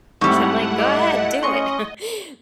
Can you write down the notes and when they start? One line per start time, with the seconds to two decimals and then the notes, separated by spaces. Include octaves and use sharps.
0.21 G#2 G3 A3 C4 E4 F#5 C#6 E6
0.79 D#5 D6
1.43 C#4 D#5 C6 C#6